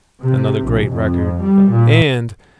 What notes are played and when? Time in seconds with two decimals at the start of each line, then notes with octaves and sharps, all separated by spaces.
0.23 C3
0.63 A#1
0.93 F2
1.42 G3
1.71 A#2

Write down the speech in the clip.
another great record, uh, and